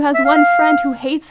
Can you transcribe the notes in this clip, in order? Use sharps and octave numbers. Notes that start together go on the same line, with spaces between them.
E5
F5
F5